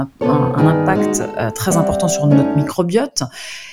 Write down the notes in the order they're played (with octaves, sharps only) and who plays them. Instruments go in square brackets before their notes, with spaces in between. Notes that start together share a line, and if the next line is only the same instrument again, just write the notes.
[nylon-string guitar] C3 B3 A4 C#5
G2 D#3 G#4 B4
G#3 D#4 F#4
A4
G3 C4 E5 F#5
F#2 A3 C#4 D#4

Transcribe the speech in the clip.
impact très important sur notre microbiote.